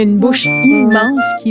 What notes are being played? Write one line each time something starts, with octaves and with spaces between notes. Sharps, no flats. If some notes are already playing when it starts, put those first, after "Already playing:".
C4
D3 D7
G#3
A6
F5 F6